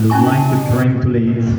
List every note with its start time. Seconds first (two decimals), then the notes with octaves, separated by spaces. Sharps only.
0.10 C#4 D#4 E4 G#5 C#6
0.32 A5